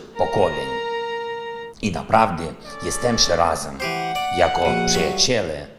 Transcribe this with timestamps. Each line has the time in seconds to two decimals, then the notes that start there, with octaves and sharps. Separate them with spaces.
0.14 A#4 A#5
2.65 C#4 A4 D5
3.80 E3 G4 C5 F#5
4.16 D5
4.62 A#1 B2
4.94 G2 F#3 E5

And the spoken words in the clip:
pokoleń. I naprawdę jesteśmy razem, jako przyjaciele,